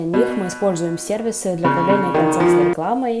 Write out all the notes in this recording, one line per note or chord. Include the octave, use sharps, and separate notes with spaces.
B2
C#3
C#3
D#3
F3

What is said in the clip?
них мы используем сервисы для управления контекстной рекламой,